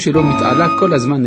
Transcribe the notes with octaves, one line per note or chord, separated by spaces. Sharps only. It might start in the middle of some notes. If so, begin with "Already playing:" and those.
C2 G#2 A#3 C#4 E4 C#5 A5 D#6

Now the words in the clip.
שלו מתעלה כל הזמן